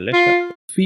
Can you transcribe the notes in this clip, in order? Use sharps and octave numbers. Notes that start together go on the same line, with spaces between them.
F4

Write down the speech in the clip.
ليش لا؟ في